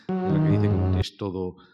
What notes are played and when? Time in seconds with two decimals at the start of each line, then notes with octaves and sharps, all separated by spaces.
0.09 F#3
0.30 D#3
0.50 G#2
0.71 F#2